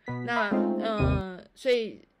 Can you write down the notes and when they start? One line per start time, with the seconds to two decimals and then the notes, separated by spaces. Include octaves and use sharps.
0.06 B2 B3 B6
0.36 E5 B5 D#6
0.51 G#3 A3 C4 C#4 D#4 F4
0.98 G1 D#2 C3 D#3 D#7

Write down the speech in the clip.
那嗯、呃，所以